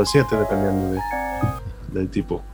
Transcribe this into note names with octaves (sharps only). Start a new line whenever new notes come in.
G#5 C6
C#5 D#5 E5 G#5
F#4 A#4 C5 D#5 F5 F#5
G#5 A#5 A6
C4 D5 F#5 G#5 G#6 C#7
D#6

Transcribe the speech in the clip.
al 7, dependiendo de- del tipo.